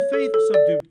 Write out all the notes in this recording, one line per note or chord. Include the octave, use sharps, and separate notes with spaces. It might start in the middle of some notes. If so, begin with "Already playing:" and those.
Already playing: C#5
A4
A4
D5